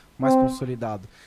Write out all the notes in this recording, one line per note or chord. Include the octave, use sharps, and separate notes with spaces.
C4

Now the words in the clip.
mais consolidado.